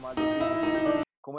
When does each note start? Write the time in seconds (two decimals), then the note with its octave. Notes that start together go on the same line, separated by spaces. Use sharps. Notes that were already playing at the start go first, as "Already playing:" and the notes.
0.17 D#4
0.40 E4
0.63 D#4
0.75 D#4
0.85 D4